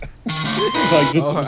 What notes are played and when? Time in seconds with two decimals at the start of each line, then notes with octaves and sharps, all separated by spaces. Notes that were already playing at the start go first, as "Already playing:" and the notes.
0.29 D#3
0.45 D#2 A3
0.59 C6
0.74 A#2 D#4 F4 B4 B5